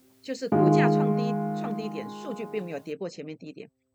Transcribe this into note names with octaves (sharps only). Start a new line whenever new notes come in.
D#3 G#3 F4